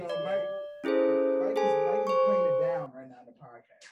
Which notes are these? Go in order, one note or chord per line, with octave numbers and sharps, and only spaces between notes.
D5
C#4 E4 G#4 A4 C5
G#4 A4 C5 G#5
C5 C#6